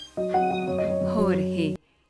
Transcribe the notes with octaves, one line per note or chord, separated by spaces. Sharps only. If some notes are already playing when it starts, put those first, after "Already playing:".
F#3 D#5
F#3 F#5
F#3 F#5
F#2 C#5
D#5
F#2
C#5
F#2
F#3
F#3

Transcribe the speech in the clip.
Jorge,